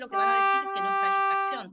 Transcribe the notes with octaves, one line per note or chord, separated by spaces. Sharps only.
G4
G4